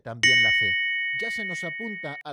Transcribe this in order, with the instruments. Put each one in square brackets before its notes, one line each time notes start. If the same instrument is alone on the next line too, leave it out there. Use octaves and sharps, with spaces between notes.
[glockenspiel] A#6 C#7 F#7